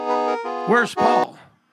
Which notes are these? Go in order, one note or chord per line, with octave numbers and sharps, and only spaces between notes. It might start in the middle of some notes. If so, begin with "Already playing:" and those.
Already playing: B3 D#4 G#4
B4
A#4
B3 F4 G#4
B3 D#4 F#4 G#4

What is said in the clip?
Where's Paul?